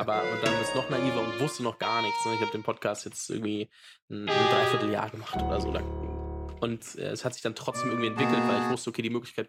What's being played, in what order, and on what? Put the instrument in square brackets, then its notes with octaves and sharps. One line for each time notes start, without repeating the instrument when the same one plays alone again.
[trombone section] F3 F#3 [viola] A4 B4 [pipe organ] F5
[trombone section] A#1 [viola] D#4 [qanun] C#5 [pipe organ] A#5
[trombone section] F2 D#3 C#4 [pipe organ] F4 [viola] D5
[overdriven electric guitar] A#4
[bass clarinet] B2 [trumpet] G4 [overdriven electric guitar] G#4 [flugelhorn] D#5
[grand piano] D1 F#5
[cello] B2 D5
[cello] B2 A#3 [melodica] F#4 G#4 A5